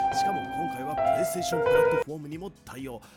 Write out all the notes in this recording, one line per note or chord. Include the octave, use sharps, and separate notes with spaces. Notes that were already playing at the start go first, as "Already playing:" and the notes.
Already playing: G5
G5
E5
F5
A#4
B4
A#4